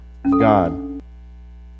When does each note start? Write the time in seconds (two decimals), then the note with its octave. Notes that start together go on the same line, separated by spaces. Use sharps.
0.25 C#4
0.32 A4
0.40 F#5
0.48 D4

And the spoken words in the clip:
of God.